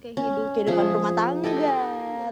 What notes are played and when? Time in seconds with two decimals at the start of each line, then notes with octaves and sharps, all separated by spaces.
0.17 C#4
0.67 F3 G#4 E5
1.44 G4 A4 D#5 G#5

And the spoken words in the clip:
kehidupan, Kehidupan rumah tangga, tangga.